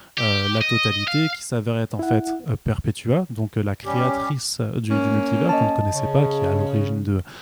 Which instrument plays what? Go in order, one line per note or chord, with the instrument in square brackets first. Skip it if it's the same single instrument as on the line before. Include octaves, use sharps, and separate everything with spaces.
[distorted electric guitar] G4
D#5
F5
[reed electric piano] E4 F#5
[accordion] G3 C#4 G4
[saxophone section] A#3 C#4
[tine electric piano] D#5 A5
[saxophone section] C#3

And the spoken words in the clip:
la totalité qui s'avérait en fait Perpetua, donc la créatrice du, du multivers qu'on ne connaissait pas, qui est à l'origine de,